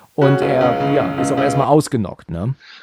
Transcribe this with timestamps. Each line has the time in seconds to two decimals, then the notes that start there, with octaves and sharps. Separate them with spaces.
0.21 C#3 C#4 F#4
0.42 C#2
0.61 C#2
0.80 C#3
1.00 C#3
1.18 C#2
1.37 C#2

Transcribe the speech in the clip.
Und er, ja, ist auch erstmal ausgenockt, ne?